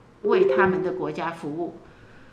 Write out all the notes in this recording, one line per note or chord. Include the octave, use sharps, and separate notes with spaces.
G#4
F#4
G4
C5
F#4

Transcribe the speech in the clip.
为他们的国家服务。